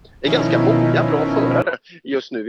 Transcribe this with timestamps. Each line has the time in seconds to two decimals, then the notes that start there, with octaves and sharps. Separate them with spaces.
0.24 B2 D#3 F3 C#4 D#4 E4